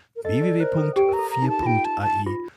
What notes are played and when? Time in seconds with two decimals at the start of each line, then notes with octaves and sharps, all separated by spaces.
0.16 A#4
0.24 A4 D#5
0.42 D5
0.60 A#4 C5
0.78 A4
0.95 G4 G5
1.09 A#4 A#5
1.19 A4
1.31 A#5
1.42 D#4
1.49 A5
1.63 F4
1.66 D#4 G5
1.85 A5
2.02 A5
2.26 F4